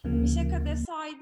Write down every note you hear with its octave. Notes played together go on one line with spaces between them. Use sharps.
D2 C#3 F3 A#3